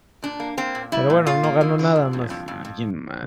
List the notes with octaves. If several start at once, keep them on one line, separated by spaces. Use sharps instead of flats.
A#2 D4
A#3
A#3 C4
A#2
G3 E4
A#2
A#2 F4
A#3
D3
D3
F2
F2
F2
F2
F2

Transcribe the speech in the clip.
Pero bueno, no ganó nada más. alguien más.